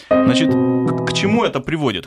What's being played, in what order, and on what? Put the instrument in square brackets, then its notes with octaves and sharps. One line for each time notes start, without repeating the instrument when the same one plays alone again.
[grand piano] C4 [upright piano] D#5
[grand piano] B2
E3
A2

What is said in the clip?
Значит, к чему это приводит?